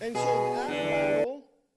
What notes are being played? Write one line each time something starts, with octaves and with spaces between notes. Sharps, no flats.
B2 G#4
E2 D3